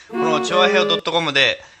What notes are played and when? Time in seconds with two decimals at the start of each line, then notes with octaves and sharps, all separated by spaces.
0.12 A#3 F#4
0.51 G#3 D5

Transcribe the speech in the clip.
このチョアヘオ .com で